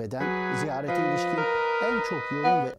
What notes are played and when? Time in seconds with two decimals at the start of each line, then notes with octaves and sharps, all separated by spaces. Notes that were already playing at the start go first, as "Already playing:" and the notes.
0.20 F#3 G#4 B4
0.88 F3 B4 D#5
1.38 A#4
2.44 B3